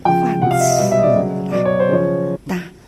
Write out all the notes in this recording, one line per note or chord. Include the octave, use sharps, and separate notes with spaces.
C#3 F3 G5
C3 F3 F#5
F5
E5
D#5
B2 G3 E5
E5
D#5
D5
C#3 F#3
B2 F#3 D5
C#5
C5
C#3 F3 C#5